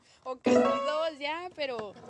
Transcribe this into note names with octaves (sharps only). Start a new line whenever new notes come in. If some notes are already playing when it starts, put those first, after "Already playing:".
B3
E5
C#5